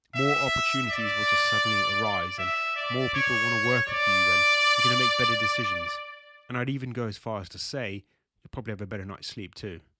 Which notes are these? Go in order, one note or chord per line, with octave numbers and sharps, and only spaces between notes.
E5
D5
E5
D5
C#5
D5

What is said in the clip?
More opportunities will just suddenly arise and more people want to work with you and you're going to make better decisions. And I'd even go as far as to say you'll probably have a better night's sleep too.